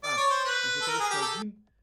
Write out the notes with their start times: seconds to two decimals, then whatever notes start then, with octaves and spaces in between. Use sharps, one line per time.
0.03 D5
0.17 C#5
0.31 C5
0.45 B4
0.81 A4
0.88 A#4
1.00 G#4
1.10 G4
1.21 A4